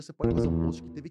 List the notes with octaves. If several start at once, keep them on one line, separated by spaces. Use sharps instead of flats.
A#2
E2
A#2
E2